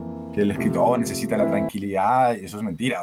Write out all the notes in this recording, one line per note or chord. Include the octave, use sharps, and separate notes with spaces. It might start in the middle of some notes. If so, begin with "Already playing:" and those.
Already playing: F2 E3 A#3
C3 F3 A3
E3 A3 C4 E4